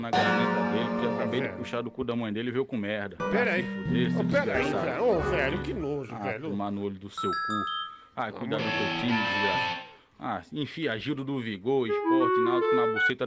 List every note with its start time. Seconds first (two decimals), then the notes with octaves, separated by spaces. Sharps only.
0.13 G#2 F3 F#3 G#3 A#3 D5 F#5
3.20 G3 A#4 B4 D6
3.85 C3 F3 B3
4.54 E2 D#4 G4 A#4
5.19 C#2 B3 D4 F#4 G#4
7.18 E6
7.33 G#6
7.50 D#6
7.67 G7
8.59 E2 A4 C#5
9.09 A#2 D5 A5 B5
9.23 C4 A4
11.89 G#4
12.04 E4
12.19 F#4
12.44 F4
12.61 A4
12.95 F#5